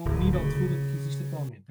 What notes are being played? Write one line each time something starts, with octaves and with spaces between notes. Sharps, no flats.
D1
C#3